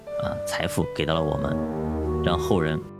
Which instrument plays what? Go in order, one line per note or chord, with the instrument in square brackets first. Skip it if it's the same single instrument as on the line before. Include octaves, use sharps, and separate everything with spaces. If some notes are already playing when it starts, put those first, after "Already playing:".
[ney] D5
C#5
[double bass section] D#2
[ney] F#4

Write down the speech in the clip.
啊财富给到了我们，让后人